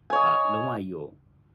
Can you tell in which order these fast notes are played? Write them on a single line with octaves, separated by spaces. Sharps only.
G#5 C#5 D#5